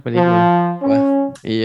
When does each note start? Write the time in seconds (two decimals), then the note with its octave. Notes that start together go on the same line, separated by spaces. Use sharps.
0.15 F3
0.82 C#4